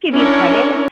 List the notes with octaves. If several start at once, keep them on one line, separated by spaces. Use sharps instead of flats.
C#4 D4 E4 A#4 C#5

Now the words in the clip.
give you credit. It's